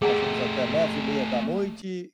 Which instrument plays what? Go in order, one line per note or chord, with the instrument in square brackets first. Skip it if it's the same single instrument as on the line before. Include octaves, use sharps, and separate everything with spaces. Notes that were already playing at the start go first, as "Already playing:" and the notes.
[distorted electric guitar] A3 G4 [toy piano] G#4 F#5 A#5